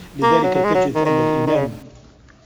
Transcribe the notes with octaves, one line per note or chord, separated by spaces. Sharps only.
A#3
F#3
F#3
G#3
F#3
D#3
D#3
D#3
C#3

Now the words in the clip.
لذلك تجد أن الإمام